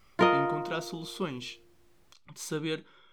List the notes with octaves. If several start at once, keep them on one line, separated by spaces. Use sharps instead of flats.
F4 A#4 D#5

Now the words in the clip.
de encontrar soluções, de saber